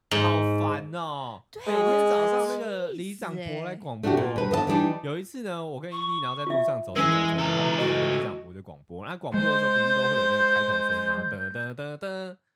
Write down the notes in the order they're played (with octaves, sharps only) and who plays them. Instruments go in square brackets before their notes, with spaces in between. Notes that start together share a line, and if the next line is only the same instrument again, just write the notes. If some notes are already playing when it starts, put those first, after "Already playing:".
[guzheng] G#2
[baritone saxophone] G#3
[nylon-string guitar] A3 D4 E4 F#4 G4
A#2
G2 B4
D3 B3 D#5 A5
E3 G3 A3 D4 D#4
[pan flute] C#6
[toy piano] F4 E5
[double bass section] E3 [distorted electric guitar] G#3 [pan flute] C#4 [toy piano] A#4
[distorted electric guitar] C#2 A4 [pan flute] A#5
[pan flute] F#4 [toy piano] D#5
[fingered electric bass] G#3 [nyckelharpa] C5 [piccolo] G6